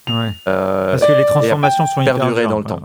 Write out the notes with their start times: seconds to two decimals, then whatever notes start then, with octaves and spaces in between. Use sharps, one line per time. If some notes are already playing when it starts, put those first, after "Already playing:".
0.07 F7
1.02 D5
1.63 G5